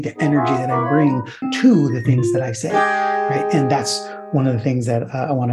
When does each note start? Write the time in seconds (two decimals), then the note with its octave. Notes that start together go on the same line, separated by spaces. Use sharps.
0.16 B3 D#4 G#4
0.35 F4 F#4 G#4 B4 E5
0.54 F#5
0.71 E4 A#4 B4 B5 C#6 D6
0.84 F4 C#5 B5
1.06 G3 B4 A#5
1.42 C4
1.73 E4
1.90 A#6
2.05 B2
2.18 F4
2.35 C5
2.70 G#3 G4